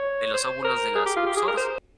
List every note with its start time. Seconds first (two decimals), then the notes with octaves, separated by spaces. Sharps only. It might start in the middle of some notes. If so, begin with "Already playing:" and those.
Already playing: C#5
0.34 C5
0.64 A#4
0.95 G#4
1.06 G4
1.16 F4
1.26 G4
1.37 G#4
1.48 A#4
1.57 C5